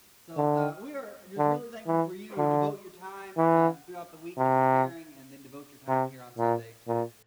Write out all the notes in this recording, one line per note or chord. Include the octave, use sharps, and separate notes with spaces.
D3
D3
E3
D3
E3
C3
C3
A#2
A#2